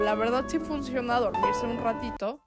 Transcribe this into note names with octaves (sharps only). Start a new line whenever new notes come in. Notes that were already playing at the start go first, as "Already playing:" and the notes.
Already playing: E4 C#5 C#6
G#2
B3
F#3
E4
G#2
F#2
F#2
A3
A5
D3 B4 B5
F#2
F#2
D4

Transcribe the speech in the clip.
La verdad sí funciona dormirse un ratito.